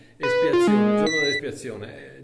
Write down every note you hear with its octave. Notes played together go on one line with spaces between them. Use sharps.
B4
F4
G#3
B6